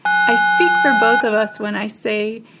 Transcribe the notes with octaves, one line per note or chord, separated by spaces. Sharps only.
G#5 F#6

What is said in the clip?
I speak for both of us when I say